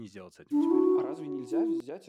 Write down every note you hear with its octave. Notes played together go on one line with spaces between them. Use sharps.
D4
E4
F#4
E4